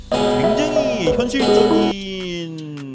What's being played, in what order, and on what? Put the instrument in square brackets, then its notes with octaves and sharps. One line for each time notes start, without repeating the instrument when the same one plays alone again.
[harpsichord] C#2 B2 G#3 C#4 [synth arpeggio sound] D#5
[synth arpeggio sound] E5
D#5
B4
[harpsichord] B2 G#3 C#4 F#4 [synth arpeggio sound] A4
[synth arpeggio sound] G#4
A4
E4